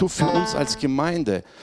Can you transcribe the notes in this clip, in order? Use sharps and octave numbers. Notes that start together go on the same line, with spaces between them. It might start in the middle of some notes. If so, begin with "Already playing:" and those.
D3
F3
A3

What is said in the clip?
du für uns als Gemeinde?